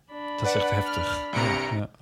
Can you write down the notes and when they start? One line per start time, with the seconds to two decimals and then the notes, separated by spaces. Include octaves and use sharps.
0.11 D4 B5
0.45 B4 D5 F#5
0.85 F6
1.33 C2 G2 C3 A#5 C#7 D7